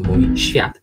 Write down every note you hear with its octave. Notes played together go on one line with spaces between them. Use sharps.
E3
C4
D#4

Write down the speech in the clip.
mój świat.